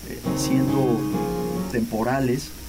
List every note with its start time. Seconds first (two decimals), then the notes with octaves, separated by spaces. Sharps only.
0.24 D#2 C#3 F#3 C4 D#4
0.67 C#3 G#3 D#4
1.11 C#3 F3 A#3 F4 G#4
1.55 F#3 C#4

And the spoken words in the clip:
siendo temporales,